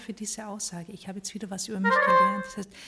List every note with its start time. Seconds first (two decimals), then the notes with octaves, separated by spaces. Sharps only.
1.85 A#4
1.90 C5
1.96 D5
2.01 C#5
2.07 C5